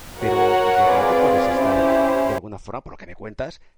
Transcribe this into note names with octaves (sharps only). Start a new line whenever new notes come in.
F#4 A#4 C#5 F#5
C4 F4 G#4 B4 D5
C#4 E4 G4 C5